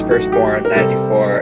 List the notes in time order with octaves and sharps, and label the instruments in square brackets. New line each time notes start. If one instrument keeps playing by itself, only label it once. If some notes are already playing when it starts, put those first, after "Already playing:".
Already playing: [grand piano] A1 A2 F#3 A3 [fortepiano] D#4
[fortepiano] F#4
G4
A#4
[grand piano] C3 G3 C4 [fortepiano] A4